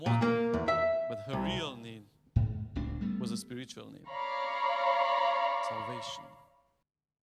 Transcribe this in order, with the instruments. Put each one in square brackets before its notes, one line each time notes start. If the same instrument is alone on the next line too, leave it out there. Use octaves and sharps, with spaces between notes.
[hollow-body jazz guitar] A#2
A#3
E2
E5
C2
[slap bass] G#2
D1 C#2 C4 D4
G3 A3 B3
[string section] C#5 D5 F5 A#5 B5 C#6